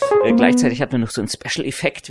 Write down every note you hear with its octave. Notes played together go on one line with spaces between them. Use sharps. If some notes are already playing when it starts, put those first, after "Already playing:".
C#5
G#4
C5
A#3
B3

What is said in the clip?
Äh, gleichzeitig hatten wir noch so einen Special-Effekt.